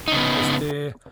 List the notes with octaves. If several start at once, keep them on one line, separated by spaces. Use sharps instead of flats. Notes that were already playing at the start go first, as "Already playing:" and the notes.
C#3 B3 D#4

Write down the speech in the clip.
Este,